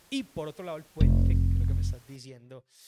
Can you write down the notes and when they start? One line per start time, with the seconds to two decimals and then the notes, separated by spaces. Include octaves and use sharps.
1.00 F1